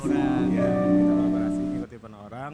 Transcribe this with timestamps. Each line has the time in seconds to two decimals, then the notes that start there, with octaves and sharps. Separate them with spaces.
0.03 F3 C4 D4 D#4 F#4
0.38 F#3 F4 G4
0.57 B2 F#4 D5 D#5
0.83 F#3 A3 D4 F4
1.12 E5